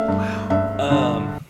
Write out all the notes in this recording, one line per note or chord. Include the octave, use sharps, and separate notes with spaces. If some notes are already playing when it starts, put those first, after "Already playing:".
Already playing: A3 E5 F5
G2
G2 E5
D3